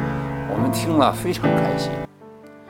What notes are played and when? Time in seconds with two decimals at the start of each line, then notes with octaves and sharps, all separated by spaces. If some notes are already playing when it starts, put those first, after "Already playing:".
Already playing: C#2 C#3 E3 A3
0.57 A2 F3 A#3
1.43 C#3 E3 A3 D4 G4